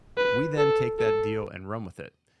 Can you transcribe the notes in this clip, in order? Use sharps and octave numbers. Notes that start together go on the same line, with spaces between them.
B4
A4
A4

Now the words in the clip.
We then take that deal and run with it.